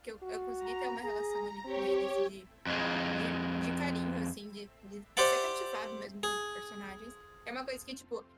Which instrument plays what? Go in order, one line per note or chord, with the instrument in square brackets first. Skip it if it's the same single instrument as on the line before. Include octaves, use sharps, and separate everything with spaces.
[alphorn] F#4
[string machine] A#5
[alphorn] G#4
[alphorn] C4 [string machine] G4 C#5
[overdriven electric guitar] F2 G#3
[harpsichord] G4 C5 D5 E5 F#5 A5
G#4